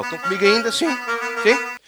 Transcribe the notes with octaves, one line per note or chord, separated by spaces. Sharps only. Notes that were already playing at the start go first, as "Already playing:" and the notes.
B3
C#4
C#4
B3
A#3
B3
A#3
B3